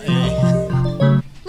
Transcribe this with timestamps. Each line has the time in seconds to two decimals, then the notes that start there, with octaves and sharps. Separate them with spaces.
0.08 C3 F3
0.23 C2 D#5
0.38 C3 F3
0.54 C2
0.70 C3 F3
0.84 G1 D5
1.00 C#3 F#3 A3 C#5